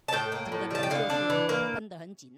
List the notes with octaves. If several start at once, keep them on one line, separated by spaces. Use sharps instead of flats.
A5
A2 G5
A#3
A2
G3 A5
G5
D3 F5
D4
E3
A#3